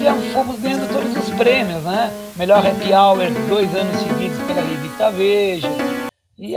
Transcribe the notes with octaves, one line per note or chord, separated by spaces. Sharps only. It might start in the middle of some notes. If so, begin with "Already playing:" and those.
Already playing: G#3 A#3
A3 B3
G3
G#3
A3
G#3 A#3
G3 A3
G3
G#3
G#3
G3 A3
G3 A3
G#3
G3
B3
A#3
A3
G#3
G3
G#3
G3 A3
A3 B3
C#4
D4
B3 C#4
C4 D4
B3 C#4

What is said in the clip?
já fomos ganhando todos os prêmios, né? Melhor happy hour dois anos seguidos pela revista Veja. E